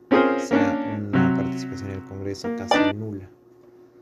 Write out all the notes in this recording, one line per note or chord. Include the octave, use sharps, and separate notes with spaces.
C4 C#4 F4 G#4 A#4 C5
A#3 C#4 D4
C3 F#3
A#3
D4 D#4 B4 D5